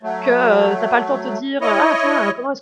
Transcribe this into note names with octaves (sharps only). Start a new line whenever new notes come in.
F#3 A3
E4 C#5 D#5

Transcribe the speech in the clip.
que euh, t'as pas le temps de te dire euh, Ah, tiens, euh, comment est-ce